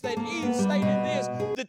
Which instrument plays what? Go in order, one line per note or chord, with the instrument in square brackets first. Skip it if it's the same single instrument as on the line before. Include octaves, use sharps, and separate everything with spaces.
[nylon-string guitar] A4
A#3
B3
G3
B2
G#4